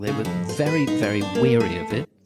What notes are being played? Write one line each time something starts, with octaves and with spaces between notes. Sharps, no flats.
C#3
F2
C5
B4
D#4
C5
D4
A#3
A3
E2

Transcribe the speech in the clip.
they were very, very weary of it.